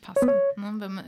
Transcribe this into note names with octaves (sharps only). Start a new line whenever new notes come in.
C#5
B3
C#5